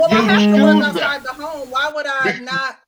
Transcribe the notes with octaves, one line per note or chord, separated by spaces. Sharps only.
A3
G#3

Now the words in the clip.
Well, you I have to work outside that. the home. Why would I be, not?